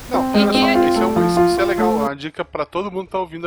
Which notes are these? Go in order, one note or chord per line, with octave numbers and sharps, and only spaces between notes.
C4
G#3
C4
F4
A3
F3
F4
F4
A3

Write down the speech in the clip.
Não, olha e, só, e... Isso, é um, isso, é legal, é uma dica para todo mundo que tá ouvindo